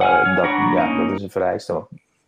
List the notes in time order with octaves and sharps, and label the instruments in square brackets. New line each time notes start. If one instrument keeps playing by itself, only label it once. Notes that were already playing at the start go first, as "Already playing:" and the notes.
[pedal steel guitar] F#5 G#5 F6
C#5
D4 F#5 A#5 B5 C#6
A#3 C#4 D#4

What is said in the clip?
Uh, dat, ja, dat is een vereiste.